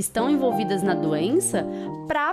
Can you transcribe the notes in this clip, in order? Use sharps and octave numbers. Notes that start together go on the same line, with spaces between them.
G3 D4 F4
F5
D#3 G5
G#3 D4 F4
A#2
G3 D4 F4
D#3 A#5